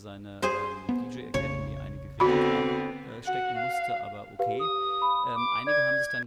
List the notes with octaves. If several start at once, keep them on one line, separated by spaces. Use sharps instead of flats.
G#4 C5
B3
F1 A#1 C#3 C#5
D3 B3 C4 F#4 B5
F#4 F#5
F5
G4 B4 F5
D#6
B5
D6
D5 G#6